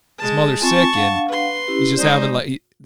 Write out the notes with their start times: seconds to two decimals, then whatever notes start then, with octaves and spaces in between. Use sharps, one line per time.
0.19 G#3 A5
0.61 C4 F4 G#5 A5 C#6
0.94 D4 F5 F#5
1.29 B4 C6
1.68 C#4 E4 G4
1.96 G#3 D#4 C5 D5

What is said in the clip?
his mother's sick and he's just having like